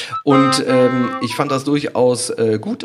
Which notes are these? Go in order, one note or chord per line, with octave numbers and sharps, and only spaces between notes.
E6
C4 D#6
C4
C#6
D6
C#6
B5
D6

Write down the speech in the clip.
und ähm, ich fand das durchaus äh, gut.